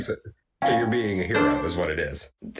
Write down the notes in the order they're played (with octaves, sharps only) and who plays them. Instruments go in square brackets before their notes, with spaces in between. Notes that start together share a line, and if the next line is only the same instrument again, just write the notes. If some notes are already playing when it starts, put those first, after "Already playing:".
[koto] C#4 [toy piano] F4 F5 G5
[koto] D4 C5 [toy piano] G#4 C#5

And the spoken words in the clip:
So, so you're being a hero, is what it is.